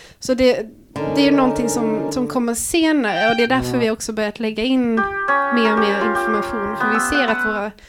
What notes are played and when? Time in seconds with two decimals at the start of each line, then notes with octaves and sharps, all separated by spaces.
0.96 D3 C#4 D#4 A#4
3.07 G5
3.45 B2
4.97 G4
5.28 C#4
5.65 A#4
5.77 G4
6.01 F4
6.15 G4
6.80 B3
6.94 E6
7.15 F#5
7.28 B4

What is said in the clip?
Så det det är någonting som, som kommer senare och det är därför vi också börjat lägga in mer och mer information för vi ser att våra